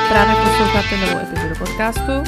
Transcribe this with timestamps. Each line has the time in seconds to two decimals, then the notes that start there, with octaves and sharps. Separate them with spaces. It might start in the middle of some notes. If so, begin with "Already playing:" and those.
Already playing: A3 A4
0.53 B3
0.61 A3
0.70 G3
0.78 A3